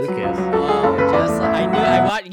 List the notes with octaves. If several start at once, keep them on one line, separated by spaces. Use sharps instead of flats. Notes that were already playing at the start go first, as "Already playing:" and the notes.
Already playing: B4
F#3
C#2
F#3
C#2 A4
G#3 G#4
F#1 A4
C#3 B4
E2 D5
A3
A1 E5
F#3
E1 F#5
B2 E5
F#5